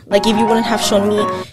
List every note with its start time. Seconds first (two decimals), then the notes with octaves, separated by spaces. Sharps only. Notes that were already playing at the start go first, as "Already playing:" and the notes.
0.11 F#3 G#5
0.24 A#5
0.29 D#2
0.35 G#5
0.47 D#2 F#5
0.65 F#3 F5
0.83 G#2 D#5
1.00 G#2
1.18 F#3 C#5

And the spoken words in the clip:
Like if you wouldn't have shown me